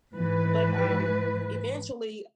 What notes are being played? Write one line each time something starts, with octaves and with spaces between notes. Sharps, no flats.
G#2 E3 B4